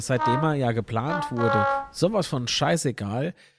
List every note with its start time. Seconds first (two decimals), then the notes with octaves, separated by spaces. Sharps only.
0.19 D#4
1.08 D4
1.38 C#4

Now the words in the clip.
seitdem er ja geplant wurde, sowas von scheißegal